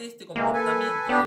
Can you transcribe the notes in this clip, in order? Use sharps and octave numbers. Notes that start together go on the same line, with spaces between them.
C3 E3 G#3 A#3
A4 B4 G#5
B3 D4 G4